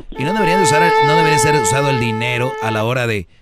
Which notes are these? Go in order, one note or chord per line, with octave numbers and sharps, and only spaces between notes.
A4
A4